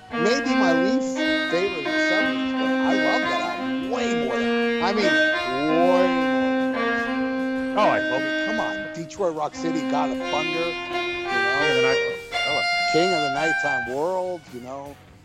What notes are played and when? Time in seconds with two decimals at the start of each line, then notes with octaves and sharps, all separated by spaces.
0.11 A#3
0.46 C4
1.16 D#4
1.51 F4
1.85 D#4
2.20 C4
2.55 C4
2.90 D#4
3.25 F4
3.60 C4
3.95 A#3
4.29 A#3
4.99 D#4
5.34 F4
5.69 C4
6.73 A#3
7.08 C4
7.79 D#4
9.53 C4
10.22 F4
10.92 F4
11.27 G4
11.62 A#4
12.32 F5
13.36 G5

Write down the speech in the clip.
maybe my least favorite of the '70s, but I love that album way more than I mean, way more than Monster. Oh, I I mean, come on, Detroit Rock City, God of Thunder, you know, King of the Night. uh, King of the Nighttime World, you know.